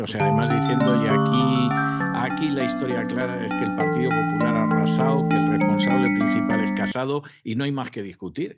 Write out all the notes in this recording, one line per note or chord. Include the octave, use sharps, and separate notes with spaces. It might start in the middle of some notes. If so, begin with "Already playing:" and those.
D3 A5
F#6
C#4
E6
A3
D6
D3 C#6
D6
D3
E6
C#4
G6
F#3 A6
D4
B3
F#3
F#3
D4
E3 B6
D4
A3
E3
E3
D4
G3 C#7
B6
D4
C#7
B3
B6
G3 A6